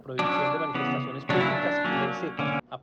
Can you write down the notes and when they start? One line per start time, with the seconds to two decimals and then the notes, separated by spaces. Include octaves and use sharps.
0.19 F#3 C#4 D4
0.75 C#3 E3 B3
1.29 C#3 F#3 A#3 C#4 D4
1.41 E4
1.52 D4
1.84 F#3 A#3 C#4
2.39 D3 A#3 C#4